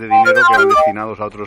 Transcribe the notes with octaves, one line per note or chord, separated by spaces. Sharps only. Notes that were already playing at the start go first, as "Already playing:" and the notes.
G5 C6
C5 F6
G6
G5 C6 F6
G6
G4 F6
D#6
D#5 G5 D6